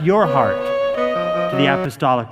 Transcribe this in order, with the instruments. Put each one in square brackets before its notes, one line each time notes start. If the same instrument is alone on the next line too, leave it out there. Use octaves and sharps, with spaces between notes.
[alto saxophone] B3 [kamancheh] C#5
[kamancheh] C#5
[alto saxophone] B3 [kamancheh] D#5
[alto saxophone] F3
F3
F#3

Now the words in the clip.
your heart to the apostolic